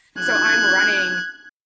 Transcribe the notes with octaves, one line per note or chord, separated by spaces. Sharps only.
F#6 G#6